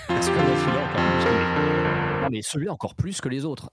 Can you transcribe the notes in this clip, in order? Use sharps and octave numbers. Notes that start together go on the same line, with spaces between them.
F2 F4
G4
D3 F4
F3 F4
F2
F3 A#4
D3
G1